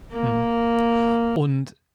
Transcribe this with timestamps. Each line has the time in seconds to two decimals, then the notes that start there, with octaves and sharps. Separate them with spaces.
0.11 A#3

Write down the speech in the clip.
Mhm. Und